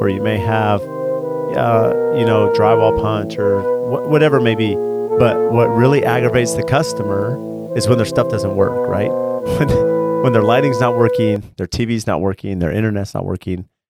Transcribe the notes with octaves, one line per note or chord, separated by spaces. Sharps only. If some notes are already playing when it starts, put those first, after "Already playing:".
Already playing: A#2 B4
A#4
C3 D#3 C5
B4
B2 A#4
A2 E3
B2 B4
B4
A#2 A4
G#4
A#2 A4
A#4
A2 E3 A4
B4
A2 E3
C3 E3 C5
C5
B2 B4
C5
A2 E3 B4
A#2